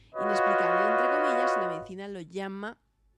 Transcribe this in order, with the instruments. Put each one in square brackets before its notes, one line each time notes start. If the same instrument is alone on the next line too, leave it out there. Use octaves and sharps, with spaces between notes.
[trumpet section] F4 F#4 B4 C#5 D#5 F5